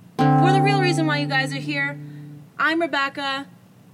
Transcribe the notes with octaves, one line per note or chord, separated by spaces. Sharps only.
D3 C4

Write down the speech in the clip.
for the real reason why you guys are here, I'm Rebecca,